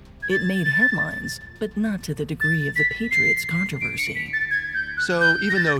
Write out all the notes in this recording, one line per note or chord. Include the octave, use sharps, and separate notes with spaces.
G#6
A6
A6
B6
C7
D7
C#7
B6
A6
G#6
G6
F#6
G6
A#6
A6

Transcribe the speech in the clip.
It made headlines, but not to the degree of the Patriots controversy. So, even though